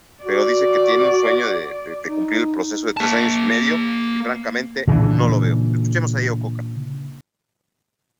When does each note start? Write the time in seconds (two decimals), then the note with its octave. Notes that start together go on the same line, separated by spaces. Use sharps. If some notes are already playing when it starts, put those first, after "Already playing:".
0.24 F#4 D5
2.07 D#4
2.97 A#3 A5
4.87 A#2 C#3 E3 D4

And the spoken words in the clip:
pero dice que tiene un sueño de cumplir el proceso de tres años y medio, y francamente no lo veo. Escuchemos a Diego Coca.